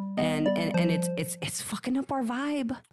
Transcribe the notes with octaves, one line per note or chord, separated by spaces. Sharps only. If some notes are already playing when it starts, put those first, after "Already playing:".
Already playing: G3
B3 D#5
G3 D5
F3 C5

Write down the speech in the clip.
and and and it's it's it's fucking up our vibe.